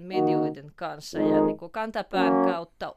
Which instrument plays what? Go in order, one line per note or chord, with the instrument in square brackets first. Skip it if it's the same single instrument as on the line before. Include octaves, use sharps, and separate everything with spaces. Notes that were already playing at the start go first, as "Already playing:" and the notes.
[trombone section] D#3 A#3 D#4 F#4
F2 D#3 G#3 D#4 A#4
F#3 A#3 C#4